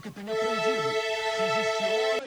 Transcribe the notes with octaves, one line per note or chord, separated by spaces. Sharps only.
A4 E5